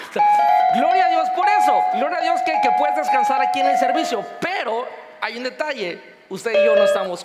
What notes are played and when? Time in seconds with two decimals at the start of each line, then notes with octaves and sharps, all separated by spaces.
0.19 G#5
0.39 F5
0.49 F#5
0.60 F#5
0.69 F5
0.91 F#5
1.13 F#5
1.35 F#5
1.43 G#5
1.51 F#5
1.64 F#5
1.93 F5
2.14 F5
2.21 F#5
2.54 G#5
2.65 F#5
3.08 G#5
3.37 F#5
3.61 F#5
3.66 F5
3.95 D#5
6.54 D5
6.77 D#5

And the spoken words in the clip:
Gloria a Dios por eso. Gloria a Dios que, que puedes descansar aquí en el servicio. Pero hay un detalle, usted y yo no estamos